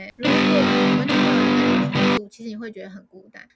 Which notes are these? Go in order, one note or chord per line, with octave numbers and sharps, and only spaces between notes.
D3 G3 B3 D4
D3 G3 B3 D4
D3 G3 B3 D4